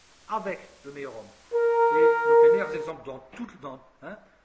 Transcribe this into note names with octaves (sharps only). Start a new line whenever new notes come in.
A#4